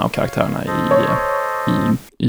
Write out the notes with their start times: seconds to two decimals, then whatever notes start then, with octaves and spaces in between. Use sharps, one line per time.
0.13 C#5 F5
0.67 A4 C5 D#5
0.91 C#5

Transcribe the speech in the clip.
av karaktärerna i, i, i